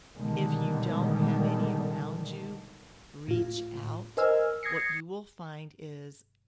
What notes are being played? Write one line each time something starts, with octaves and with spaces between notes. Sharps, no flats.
B2 D3 D#3 G3 G#3
A2 F4
A#4 C5 D#5 G#5 E6 F6
D#6 G#6 A#6 C7 C#7